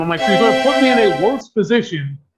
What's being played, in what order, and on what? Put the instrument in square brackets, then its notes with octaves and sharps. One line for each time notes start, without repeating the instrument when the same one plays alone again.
[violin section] C4 E5 G5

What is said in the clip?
I'm like, so you're going to put me in a worse position